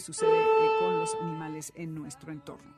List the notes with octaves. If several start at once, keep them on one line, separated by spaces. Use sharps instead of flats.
A4